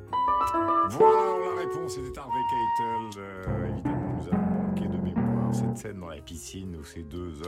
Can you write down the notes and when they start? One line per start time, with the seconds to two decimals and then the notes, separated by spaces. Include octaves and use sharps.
0.13 B5
0.28 D5
0.41 E6
0.54 E4
0.68 D5
1.00 F#4 A4
2.29 A#5
3.47 C2 G#2
3.85 E1 C2 D4
4.32 F#1 F#3 G#3
5.16 B2 G3 A#3